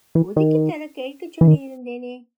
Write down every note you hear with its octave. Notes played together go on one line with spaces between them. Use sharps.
E3
D#3
E3
D#3